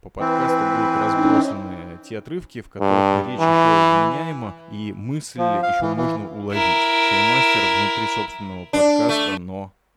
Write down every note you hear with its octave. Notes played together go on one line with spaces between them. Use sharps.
E3 C4 B4
C#4 D#4
G2
E3
F3
F5
E3
E3
E4 A#4
D4
A3